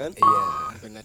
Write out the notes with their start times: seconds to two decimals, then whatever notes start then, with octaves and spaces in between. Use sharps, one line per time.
0.22 C#6
0.27 D#6